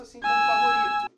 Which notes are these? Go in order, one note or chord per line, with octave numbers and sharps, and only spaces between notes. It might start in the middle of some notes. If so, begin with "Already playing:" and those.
G#5 E6